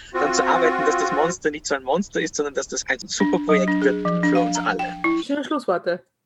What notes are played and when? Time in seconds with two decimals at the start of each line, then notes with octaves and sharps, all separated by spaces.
0.14 C4 F4 F#4
3.20 D4
3.49 F#3
3.68 D4
3.82 G#4
4.05 F3
4.23 D4
4.35 F5
4.55 A#5
4.79 G5
5.04 E4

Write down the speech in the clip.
dann zu arbeiten, dass das Monster nicht so ein Monster ist, sondern dass das ein super Projekt wird für uns alle. Schöne Schlussworte.